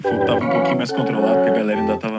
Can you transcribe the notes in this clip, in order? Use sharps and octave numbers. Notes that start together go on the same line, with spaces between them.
F#2 A2 D4 G4 B4 G5
E3 F#3 C#4 F5 B5 C#6
C#4 A4 F#5
F#3 C#4
F2 G4 A5